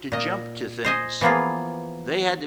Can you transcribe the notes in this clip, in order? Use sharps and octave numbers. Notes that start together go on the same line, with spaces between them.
A#2 D#5
C5 D#5 G#5
E3 F3 A#3 B3 F4 G#4